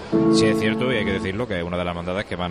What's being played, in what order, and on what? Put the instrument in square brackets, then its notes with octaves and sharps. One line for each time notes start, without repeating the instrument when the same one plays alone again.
[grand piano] C#3 E3 A3 E4 G#4